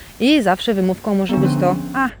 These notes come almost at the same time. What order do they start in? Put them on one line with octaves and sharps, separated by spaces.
B3 D4 D3 F3 C#4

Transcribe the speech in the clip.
I zawsze wymówką może być to: A,